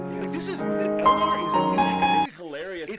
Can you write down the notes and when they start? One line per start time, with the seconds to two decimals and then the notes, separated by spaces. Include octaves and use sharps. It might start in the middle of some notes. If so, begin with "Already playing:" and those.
Already playing: C#3 F#3 C#4 F4
0.58 D#3 G#3 D#4
1.06 C6
1.54 D#3 F#3 C#4 A#5
1.78 G#5
2.02 G#5